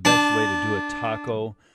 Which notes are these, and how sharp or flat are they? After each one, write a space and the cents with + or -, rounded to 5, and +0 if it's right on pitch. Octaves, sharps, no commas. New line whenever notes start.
D4 +0 A5 -25